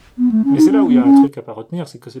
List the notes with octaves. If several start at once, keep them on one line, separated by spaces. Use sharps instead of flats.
B3
A3
C#4
D#4
C#4
B3
C#4